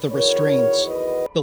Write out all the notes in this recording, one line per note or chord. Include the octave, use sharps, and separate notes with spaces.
E2 D#3 F#3 A#4 C#5
B4 D#5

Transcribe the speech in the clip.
the restraints. The